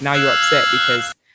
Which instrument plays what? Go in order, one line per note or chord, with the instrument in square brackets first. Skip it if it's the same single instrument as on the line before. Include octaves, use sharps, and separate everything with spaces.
[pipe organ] F5 E6 F#6 G#6